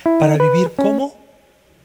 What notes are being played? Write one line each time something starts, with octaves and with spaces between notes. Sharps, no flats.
E4
D#4
B4
C#4